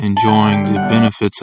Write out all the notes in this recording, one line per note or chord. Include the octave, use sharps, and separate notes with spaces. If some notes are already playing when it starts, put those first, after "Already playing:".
A5
D3 G5
D3
G5
G3
F#5
E2
D5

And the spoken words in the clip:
enjoying the benefits